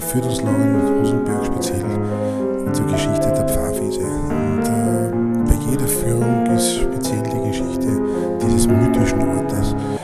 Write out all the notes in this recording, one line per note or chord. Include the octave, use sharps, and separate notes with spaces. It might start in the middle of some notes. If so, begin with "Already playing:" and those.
Already playing: E3
C3
C#4
G#3
B2
A1
F3
G#2
C4
G3
D3
E4
C4
G#3
F#3
D3
D#2
A#3
F3
A#2
D3
G#3
F3
A#3
F3
C3
E3
C3
F2
G#3
F3
A#2
F#2
E3
C#3
G#2
G#3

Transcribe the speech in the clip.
führt uns Lauren Rosenberg speziell zur Geschichte der Pfarrwiese. Und äh, bei jeder Führung ist speziell die Geschichte dieses mythischen Ortes